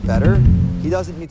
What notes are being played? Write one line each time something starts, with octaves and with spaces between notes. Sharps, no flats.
F#2
G2
A2
B2
F2